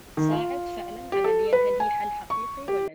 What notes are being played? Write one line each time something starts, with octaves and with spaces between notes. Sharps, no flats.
D#3
F4
G4
A4
B4
G#5
C#6
G4